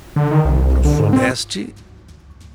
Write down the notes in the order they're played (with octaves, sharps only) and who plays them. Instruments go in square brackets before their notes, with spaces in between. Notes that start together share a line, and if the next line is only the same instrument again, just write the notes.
[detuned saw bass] D3
D#3
C2
D3
G#2
C4